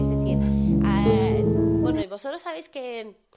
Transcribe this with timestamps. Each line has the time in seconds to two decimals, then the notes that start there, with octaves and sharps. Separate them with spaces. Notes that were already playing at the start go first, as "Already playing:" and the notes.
Already playing: C#2 C#3 G#3
0.28 C#2
0.66 C#3 E3
1.06 A2 A4
1.32 G#4
1.43 E3 A3
1.56 E4
1.83 D#4